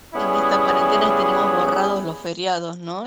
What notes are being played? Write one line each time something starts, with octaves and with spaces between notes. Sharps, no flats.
G3 B3 C#4 E4 G#4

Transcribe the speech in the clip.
en esta cuarentena tenemos borrados los feriados, ¿no?